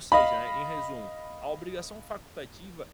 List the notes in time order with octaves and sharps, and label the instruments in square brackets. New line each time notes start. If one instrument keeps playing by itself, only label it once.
[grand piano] D#5 F5 B5